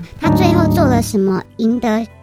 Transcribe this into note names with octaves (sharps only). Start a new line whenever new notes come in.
D2 G#2 F#3 D4 D#4